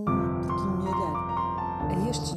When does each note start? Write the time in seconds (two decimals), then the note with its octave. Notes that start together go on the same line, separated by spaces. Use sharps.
0.06 G1 F2 C3 D6
0.49 C6
0.86 A#5
0.93 C6
1.15 D6
1.29 A#5
1.37 C6
1.58 A5
1.80 E1 D2 D3 A5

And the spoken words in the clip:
um porquinho mielheiro. A estes